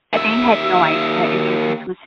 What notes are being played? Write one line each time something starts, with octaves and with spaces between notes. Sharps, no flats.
D#2 E5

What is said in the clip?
they had no idea any of this was